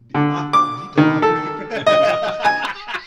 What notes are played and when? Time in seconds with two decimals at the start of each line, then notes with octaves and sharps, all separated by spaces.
0.14 D3
0.53 D6
0.97 D#3
1.22 A4
1.87 D#5
2.44 G#5